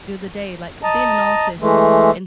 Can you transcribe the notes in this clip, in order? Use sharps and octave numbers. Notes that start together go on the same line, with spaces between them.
D#5 A5 A#5
E3 G#3 A3